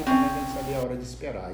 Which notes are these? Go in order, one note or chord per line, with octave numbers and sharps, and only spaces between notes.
C4 C#4